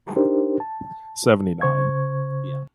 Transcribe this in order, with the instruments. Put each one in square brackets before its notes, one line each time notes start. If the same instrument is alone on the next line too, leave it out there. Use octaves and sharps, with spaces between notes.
[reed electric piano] D4 D#4 G4 A#4 C5
A5
C#3 C5 C#6 G#6